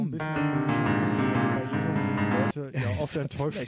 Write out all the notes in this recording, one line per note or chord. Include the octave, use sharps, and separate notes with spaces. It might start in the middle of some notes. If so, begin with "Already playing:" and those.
D#3
D3
C3
A#2
G#2
C3
A#2
C3
G#2
G2
G#2
A#2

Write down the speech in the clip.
auch ein bisschen auf die Bücher an. Also bei Lesungen sind die Leute ja, ist oft enttäuscht, schlecht.